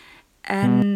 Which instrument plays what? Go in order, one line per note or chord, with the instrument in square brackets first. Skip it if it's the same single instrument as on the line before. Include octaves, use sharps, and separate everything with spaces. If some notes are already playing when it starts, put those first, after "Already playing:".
[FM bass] B2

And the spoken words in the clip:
en